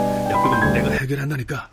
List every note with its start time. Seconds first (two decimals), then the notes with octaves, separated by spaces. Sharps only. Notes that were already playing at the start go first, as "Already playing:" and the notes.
Already playing: B2 G3 B3 D4 G#5
0.25 G5
0.34 B5
0.44 C6
0.53 G6
0.62 D2 D3 G3 G#6